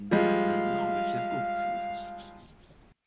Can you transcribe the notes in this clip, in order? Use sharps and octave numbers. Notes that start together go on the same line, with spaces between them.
F3 G3 G#3 F5